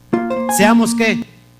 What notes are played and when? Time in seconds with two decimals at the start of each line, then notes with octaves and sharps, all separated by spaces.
0.13 A#3 F4
0.30 C5
0.36 A#3
0.49 G#5
0.61 A#3
0.85 A#3